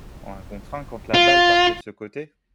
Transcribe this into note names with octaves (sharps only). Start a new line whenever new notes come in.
F4